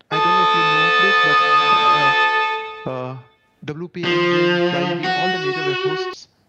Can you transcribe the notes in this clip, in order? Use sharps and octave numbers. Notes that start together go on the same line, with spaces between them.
A4 A5 D#6
F3
F#4